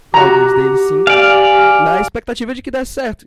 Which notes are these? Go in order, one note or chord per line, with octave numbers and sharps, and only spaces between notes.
F#4 G4 A#5
D5 F5 G#5